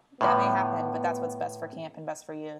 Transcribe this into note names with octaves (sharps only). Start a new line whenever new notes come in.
A2 D3 F3 B3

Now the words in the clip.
that may happen, but that's what's best for camp and best for you.